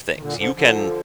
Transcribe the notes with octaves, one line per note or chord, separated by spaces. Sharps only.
D#3
A#2 D3
D3 F3
D3 F3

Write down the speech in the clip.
things. You can